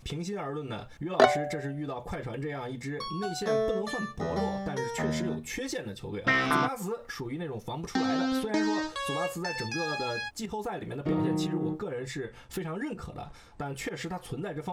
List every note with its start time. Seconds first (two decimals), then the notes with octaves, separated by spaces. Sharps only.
1.20 D5 E5 F#5
3.00 C#6
3.22 F#5
3.46 A3
3.87 D5
4.20 E2
4.36 G3
4.77 A#4
4.98 D#2
6.27 C3 C4 E4
6.51 D3
7.95 C4
8.54 D#4
8.96 C#5
9.45 A5
9.71 G#5
11.05 D#3 F#3 D#4 F4 A#4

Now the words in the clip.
平心而论呢，约老师这是遇到快船这样一支内线不能算薄弱，但是确实有缺陷的球队啊。祖巴茨属于那种防不出来的，虽然说祖巴茨在整个的季后赛里面的表现，其实我个人是非常认可的，但确实他存在这方。